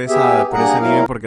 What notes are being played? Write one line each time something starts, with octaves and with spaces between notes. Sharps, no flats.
B3 G4 G#4 E5
G2 G3 A#3 G#4 F#5 A#5
A#2 F#3 E4 A#4 F5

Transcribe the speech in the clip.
esa, por ese anime porque